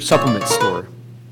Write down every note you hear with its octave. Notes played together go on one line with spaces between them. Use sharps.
A#2 C#5
D5
A#2 C#5
A#4
B4